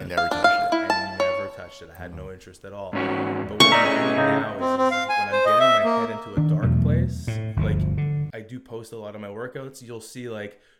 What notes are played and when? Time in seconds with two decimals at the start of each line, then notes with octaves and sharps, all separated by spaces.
0.17 F5
0.31 D4
0.44 F5
0.72 E4
0.90 A5
1.20 C#5
2.93 G#2 C#4 F#4
3.60 C#3 A3 C#4 C#6
3.72 D#4 A#4 D5 E5 A#5
3.85 A2 C#4 G#4 D#5
4.17 A2 C#3 D#4
4.61 C4
4.77 C4
4.91 F5
5.09 G#5
5.32 C5
5.45 D#5
5.60 E5
5.84 A#3
6.37 D#3 D4
6.62 E2 B2 F#3 A3
7.27 A2
7.57 G1 D2 B2 F3
7.98 D3